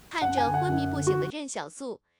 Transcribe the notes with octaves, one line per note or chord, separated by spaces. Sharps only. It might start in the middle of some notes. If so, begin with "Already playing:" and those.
F#2 F#5
G#5
D3
F#5
F#2
D3
F#4